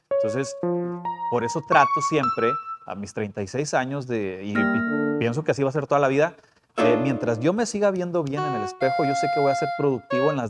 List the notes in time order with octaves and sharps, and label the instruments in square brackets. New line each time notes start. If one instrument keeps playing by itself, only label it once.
[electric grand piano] C#5
F3
A#5
C#6
E6
[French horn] G3 [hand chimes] A#3 F6 A#6
[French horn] D3
[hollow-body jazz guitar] D4 D#4 F4 A4 C#5 E5
[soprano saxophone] F#4
F5
C#5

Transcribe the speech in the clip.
Entonces, por eso trato siempre a mis 36 años de, y, y pienso que así va a ser toda la vida, de mientras yo me siga viendo bien en el espejo, yo sé que voy a ser productivo en las